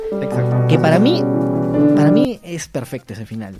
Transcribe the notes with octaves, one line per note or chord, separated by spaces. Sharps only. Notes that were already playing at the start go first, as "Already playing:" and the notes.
Already playing: A4
G3
B2
B2
B2
G3
C#3
E3
E3
D3 D4
G3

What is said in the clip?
Exacto. Que para mí, para mí es perfecto ese final.